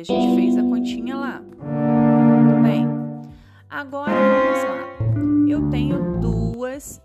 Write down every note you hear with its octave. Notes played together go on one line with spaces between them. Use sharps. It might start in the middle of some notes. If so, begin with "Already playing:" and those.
G3 B3 E4 F4
D3 A#3
G#3 C4 C#4 F4 C5
A2
D4
D2
F3
A1